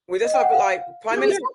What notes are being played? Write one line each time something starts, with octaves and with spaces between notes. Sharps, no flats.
D#5
G5
F#5
F5